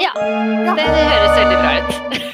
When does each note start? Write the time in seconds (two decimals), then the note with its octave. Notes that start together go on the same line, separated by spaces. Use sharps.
0.16 A3 D#5 F5 G#5
0.83 C#2 B3 D4 A#4 D5 D#5 F#5 A#5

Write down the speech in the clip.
Ja. ja. Det, det, høres veldig bra ut.